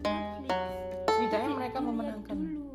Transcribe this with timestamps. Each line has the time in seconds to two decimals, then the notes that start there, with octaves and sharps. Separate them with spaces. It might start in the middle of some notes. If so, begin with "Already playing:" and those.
0.05 G#3
0.49 F#3
1.08 A4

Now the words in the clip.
Netflix. Setidaknya Jadi, mereka memenangkan. dulu.